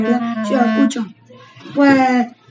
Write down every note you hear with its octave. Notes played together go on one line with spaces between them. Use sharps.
A3
A#3
A3
G#3
A3